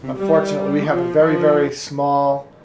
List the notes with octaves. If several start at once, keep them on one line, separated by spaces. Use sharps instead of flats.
G3
F3
F3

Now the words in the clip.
unfortunately, we have a very, very small,